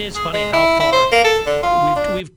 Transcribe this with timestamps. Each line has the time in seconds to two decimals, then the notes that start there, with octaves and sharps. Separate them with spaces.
0.15 G#4
0.33 G#3
0.53 E4
0.80 E4
0.92 C5
1.12 A#3
1.24 A4
1.46 D3
1.63 F4
1.96 D4